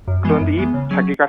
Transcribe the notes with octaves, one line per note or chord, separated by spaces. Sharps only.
F#2
E3 G#3 B3
F#2
E3 G#3 B3
C#3
F#3 C#4 G#4